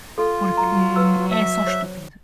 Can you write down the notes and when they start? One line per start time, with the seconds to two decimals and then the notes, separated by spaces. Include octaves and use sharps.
0.18 F4 A4
0.57 F#3 A#5
0.96 B4 E6
1.31 E5
1.67 C5 C#5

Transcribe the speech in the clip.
porque é só estúpido.